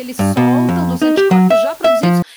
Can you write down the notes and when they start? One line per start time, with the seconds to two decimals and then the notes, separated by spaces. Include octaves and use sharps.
0.19 G2
0.37 B2
0.69 F2
1.02 D#4
1.17 G4
1.31 F#3
1.50 E5
1.84 E5
2.03 F3